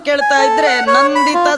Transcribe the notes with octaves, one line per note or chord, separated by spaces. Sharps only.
G#5
A4
F#5
C#5
B5
F4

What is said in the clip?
ಕೇಳ್ತಾ ಇದ್ರೆ, ನಂದಿತ